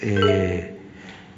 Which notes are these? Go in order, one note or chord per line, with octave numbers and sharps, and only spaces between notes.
A#4
G#4
E5